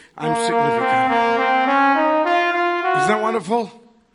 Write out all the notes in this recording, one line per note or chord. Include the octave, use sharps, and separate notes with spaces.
A#3
A#3
C4
A#3
C4
C#4
D#4
F4
F4
F#4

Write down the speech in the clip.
I'm significant. Is that wonderful?